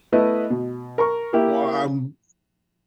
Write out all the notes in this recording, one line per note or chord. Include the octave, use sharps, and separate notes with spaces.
A3 B3 E4 B4 D#5
B2
A#4 A#5 C#6
A#3 E4 G4